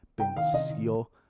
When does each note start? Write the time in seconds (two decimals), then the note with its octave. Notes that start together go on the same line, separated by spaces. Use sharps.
0.20 C3 G5
0.37 D#3 F5
0.53 C3 D#5
0.70 D#3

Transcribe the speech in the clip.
venció